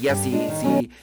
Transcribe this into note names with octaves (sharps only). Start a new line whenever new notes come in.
G2 G4
G#3 D4
A2 D#3
D#3 F#3 A3 C#4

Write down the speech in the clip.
ya si, si,